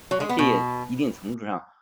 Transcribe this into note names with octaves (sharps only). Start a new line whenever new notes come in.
F#3
G#3
B3
B2